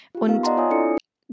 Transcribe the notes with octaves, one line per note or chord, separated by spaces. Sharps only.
F4 G4
B3 D#4 A#4 F5
D5 D#5 F#5 A5 A#5 C6
F4 C#5 E5 G#5 D#6
C4 D4 E4 A4 D5 C#7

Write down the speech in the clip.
Und